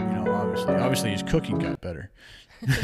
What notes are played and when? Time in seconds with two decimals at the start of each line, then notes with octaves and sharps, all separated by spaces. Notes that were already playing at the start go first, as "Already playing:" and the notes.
Already playing: A2 F#3
0.26 B4
0.40 A4
0.53 B4
0.68 C#3 F#3 D5
1.51 C#3 E3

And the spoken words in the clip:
You know, obviously, obviously his cooking got better.